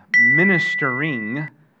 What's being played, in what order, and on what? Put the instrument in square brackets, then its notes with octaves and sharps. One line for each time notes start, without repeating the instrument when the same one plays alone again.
[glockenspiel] B6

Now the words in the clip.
ministering